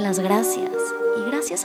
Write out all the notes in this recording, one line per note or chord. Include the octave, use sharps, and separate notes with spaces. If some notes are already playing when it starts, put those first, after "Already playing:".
F#4
A#4
A#4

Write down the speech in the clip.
las gracias y gracias